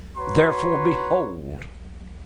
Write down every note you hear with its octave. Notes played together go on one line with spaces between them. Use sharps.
F#4 B4 C#5 A#5 C6